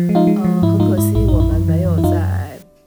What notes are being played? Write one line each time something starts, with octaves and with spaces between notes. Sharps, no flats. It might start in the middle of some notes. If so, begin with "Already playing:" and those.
Already playing: F3
G#3
D#4 F4
G#3
F3
G#2 E4
G#3 D#4 F4
G#2 E4
A#1 E4
F#2 D#4
E4
F#2
E3
F#2
E4
F#2 D#4 F4